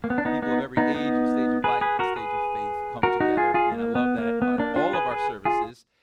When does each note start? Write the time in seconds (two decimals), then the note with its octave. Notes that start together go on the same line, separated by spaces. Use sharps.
0.04 A#3
0.10 B3
0.18 D4
0.25 B3 D#4
0.42 B3 D#4
0.77 B3 D#4
0.94 B3 D#4
1.64 G#4 B4
1.81 G#4 B4
1.99 F#4 A#4
2.16 G#4 B4
3.03 F#4 A#4
3.20 D#4 F#4
3.37 F4 G#4
3.54 F4 G#4
3.72 A#3
3.95 B3
4.18 A#3
4.42 B3
4.58 A#3 D4
4.76 D4 F4
4.93 G#4 B4
5.11 G#4 B4
5.45 F4 G#4